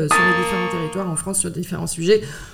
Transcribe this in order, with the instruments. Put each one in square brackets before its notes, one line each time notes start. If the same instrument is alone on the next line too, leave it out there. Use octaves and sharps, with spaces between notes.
[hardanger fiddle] A#3 C#6 [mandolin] A5 [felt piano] D#6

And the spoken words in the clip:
sur les différents territoires en France sur différents sujets